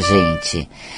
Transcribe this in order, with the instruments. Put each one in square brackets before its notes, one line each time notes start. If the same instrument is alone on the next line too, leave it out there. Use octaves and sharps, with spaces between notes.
[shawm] D5